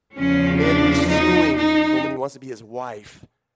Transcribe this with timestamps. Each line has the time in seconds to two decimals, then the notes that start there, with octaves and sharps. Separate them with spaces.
0.16 E2 C#3 F3 C#4
0.63 D4
1.10 D#4
1.55 D#4